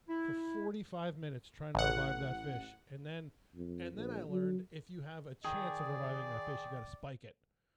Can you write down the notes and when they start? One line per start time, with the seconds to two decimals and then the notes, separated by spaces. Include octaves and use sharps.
0.09 E4
1.75 A1 F#5
3.56 F2
3.94 A#1
4.29 F#3
5.45 D#3 G#4 D5